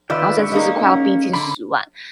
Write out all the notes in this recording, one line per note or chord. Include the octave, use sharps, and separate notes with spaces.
D#3 F4 B4 D5 E5 G5
D4 G4 C#6
G#3 A#3 D#4
C#4
D3 B5 C6 D6